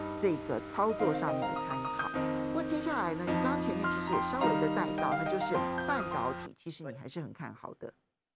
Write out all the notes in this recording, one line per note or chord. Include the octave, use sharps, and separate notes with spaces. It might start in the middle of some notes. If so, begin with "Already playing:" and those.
Already playing: G2 G3 D#4
D#5
D#3 C4 D#4 F5
F5
D#5 G5
F5 A#5
A#5 D#6
A#5 D#6
A#5 D#6
D#6 G6
F2 D#3 C4 D#4
F2 F3 D#4
C6 F6
A#5
G5 C6
D#3 G3 D#4 F5 A#5
D#5 G5
F5
D#5 G5
F5 A#5
F2 F3 C4 G5 C6
G6
F6
D#6
G5 C6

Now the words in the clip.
这个操作上面的参考。不过接下来呢，您刚刚前面其实也稍微的带到，那就是半导体，其实你还是很看好的。